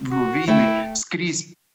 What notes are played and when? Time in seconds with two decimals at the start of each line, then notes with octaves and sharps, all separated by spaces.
0.11 F#4
0.48 A3 E4 E5 G5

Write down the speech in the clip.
війни скрізь